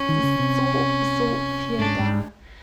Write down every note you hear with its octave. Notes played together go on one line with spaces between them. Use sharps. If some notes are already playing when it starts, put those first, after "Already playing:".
Already playing: C#4
D#3
C#3
C3
G#2 D4
G#2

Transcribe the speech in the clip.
ist so, so viel da.